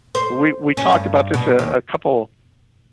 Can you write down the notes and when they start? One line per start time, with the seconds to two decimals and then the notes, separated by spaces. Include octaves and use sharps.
0.15 C5
0.77 C#4
0.92 G2
1.34 B2
1.59 D#2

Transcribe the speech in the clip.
We we talked about this a, a couple.